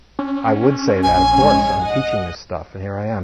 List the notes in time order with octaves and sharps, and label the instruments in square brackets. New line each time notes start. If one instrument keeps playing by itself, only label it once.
[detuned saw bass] C#4
C#4
[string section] A#1 [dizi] G#5
[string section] G#2 G#3 C#5
D#5 F#5